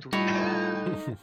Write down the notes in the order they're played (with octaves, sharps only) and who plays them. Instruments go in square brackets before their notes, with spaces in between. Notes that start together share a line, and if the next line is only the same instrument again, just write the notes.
[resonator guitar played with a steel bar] A2 [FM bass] G3 [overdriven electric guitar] D#4 [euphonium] F4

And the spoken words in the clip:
tout.